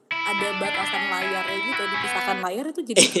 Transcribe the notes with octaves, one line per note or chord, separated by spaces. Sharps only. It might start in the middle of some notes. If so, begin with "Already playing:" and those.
E4
D4
D4
E4
D4
C#4
E4
E4
F#4
E4
C#4
B3